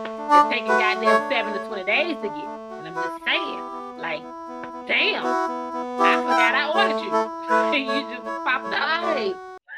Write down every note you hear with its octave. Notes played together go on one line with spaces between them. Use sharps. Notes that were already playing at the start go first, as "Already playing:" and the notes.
Already playing: A3
D4
D5
A3
F#4 B4
A3
C#5
D4
A3
F#4
A3
D4
A3
F#4
E4 B4
E4
G4
B3
B3
E4
E4
B3
B3
E4
E4 F#4
B3
B3
E4 G4
E4
G5
F#5
A3
A3 C#5
E4
A4
E4
A3 B4
A3
C#5
E4
E4 C#5
A3
C#5
A3
F#4 D5
F#4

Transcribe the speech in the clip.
that's taking goddamn seven to twenty days to get, and I'm just saying, like, damn, I forgot I ordered you. you just popped up. Right.